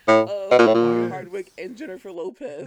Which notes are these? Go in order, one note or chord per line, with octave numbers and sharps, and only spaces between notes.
A2
B2
A#2
A2
A#2